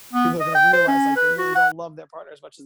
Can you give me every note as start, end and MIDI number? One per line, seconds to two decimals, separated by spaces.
0.13 0.29 59
0.40 0.52 75
0.55 0.72 79
0.73 0.87 72
0.88 1.12 61
1.16 1.33 71
1.38 1.54 66
1.55 1.67 78